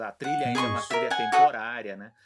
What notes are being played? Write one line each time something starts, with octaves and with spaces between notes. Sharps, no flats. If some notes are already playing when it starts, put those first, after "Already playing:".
F#5
G#4 D#5 C6 C#6
A#4 E5
F#5 G#5
F#4 A4 D#5 F#5